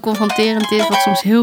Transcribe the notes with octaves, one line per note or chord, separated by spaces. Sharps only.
D5
D#5 F#5 C6
A#5
G#5 C6
E4 F5 B5
C#5 G5 B5 C#6